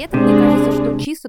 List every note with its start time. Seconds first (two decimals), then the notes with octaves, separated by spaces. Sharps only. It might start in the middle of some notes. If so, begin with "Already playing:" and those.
0.14 C3 G#3 D4 G#4